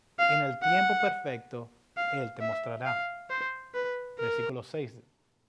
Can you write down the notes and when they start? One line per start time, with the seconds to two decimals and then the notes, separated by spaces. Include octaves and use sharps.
0.19 F5
0.63 F#5
1.97 F5
2.41 E5
2.86 F5
3.30 C5
3.75 B4
4.19 A#4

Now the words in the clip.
En el tiempo perfecto, Él te mostrará. Versículo 6